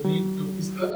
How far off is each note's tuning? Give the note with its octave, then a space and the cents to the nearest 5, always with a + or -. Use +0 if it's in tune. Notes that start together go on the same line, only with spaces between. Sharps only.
F#3 +45